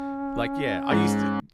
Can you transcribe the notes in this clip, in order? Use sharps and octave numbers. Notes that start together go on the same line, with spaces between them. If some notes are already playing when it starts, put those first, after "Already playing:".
Already playing: C#4
G#2